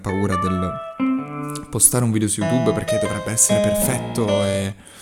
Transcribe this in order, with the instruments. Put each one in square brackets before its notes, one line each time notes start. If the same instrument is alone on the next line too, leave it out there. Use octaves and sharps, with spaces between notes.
[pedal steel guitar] A4
D5
E5
C4
D3
[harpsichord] E3
D#5
C5
G#3
A#1
D4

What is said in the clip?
paura del postare un video su YouTube perché dovrebbe essere perfetto e,